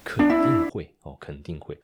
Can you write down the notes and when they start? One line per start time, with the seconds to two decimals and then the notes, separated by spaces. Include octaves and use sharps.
0.19 D4
0.30 E4